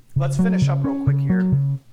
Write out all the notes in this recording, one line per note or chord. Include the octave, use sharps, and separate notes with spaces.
C#3
F#3
C#3
C#4
C#3
F#3
C#3